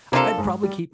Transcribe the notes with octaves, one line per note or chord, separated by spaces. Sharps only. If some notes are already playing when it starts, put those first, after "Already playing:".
C3 A#3 C4 D4 F4 A4
G#2 G#3
G3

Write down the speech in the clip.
I'd probably keep